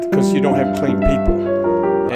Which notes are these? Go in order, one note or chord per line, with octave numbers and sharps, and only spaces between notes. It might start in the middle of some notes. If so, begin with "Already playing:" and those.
Already playing: F4 E5
G3
F5
G2 E5
E5
G2
E5
F4 E5
C#5
F3 A#4
G4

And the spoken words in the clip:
because you don't have clean people. Right.